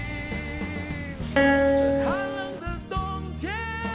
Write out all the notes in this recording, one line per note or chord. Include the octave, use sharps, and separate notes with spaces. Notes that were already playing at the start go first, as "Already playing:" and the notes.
C#4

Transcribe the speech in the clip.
这寒冷的冬天，